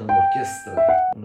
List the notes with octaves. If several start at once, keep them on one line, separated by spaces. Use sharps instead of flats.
G5
E5
F#5